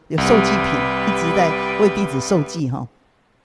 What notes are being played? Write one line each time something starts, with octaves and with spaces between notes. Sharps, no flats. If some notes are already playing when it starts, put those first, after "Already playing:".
C2 G3 B4 D5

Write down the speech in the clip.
有受记品，一直在为弟子受记哈。